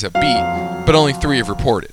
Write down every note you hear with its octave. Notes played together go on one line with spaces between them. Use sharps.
F#3 F5
F2
F#3